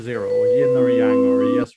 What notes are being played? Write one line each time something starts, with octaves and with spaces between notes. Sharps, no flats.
B4
B4
B4
C4
E4
C4
C4
C4
D4